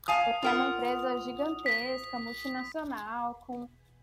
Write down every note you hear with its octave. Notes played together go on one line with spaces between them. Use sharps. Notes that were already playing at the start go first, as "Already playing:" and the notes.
F5 G#5 A5 D#6
F4 A#4 F#5
B6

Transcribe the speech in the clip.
porque é uma empresa gigantesca, multinacional, com